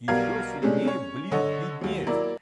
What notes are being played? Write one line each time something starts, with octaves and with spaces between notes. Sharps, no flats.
B1 G3 B3 A#4 F5 G#6
C3 G#3 A3 C#4 D4
C#4 C#5
D3 A4 C#5 D#5
D#2 F#3
F#3 A#3 E4 A#4 D5